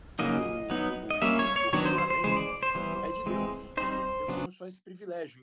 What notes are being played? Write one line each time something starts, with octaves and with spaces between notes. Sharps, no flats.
C#3 F#3 A#3 D#4 D#5
F#3 B3 D#4
D#5
G3 A#3 C#4 E5
C#5
C#5
D#3 F#3 B3 D4 C#5
C5
C5
C5
C#3 E3 G#3 C5
D5
C5
E3 G3 B3
E3 G#3 C4
G3 C4 D#4 C5
C#3 F#3 B3 D4